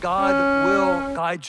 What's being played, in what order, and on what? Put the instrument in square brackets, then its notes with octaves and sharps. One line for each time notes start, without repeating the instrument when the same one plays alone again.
[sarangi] C#4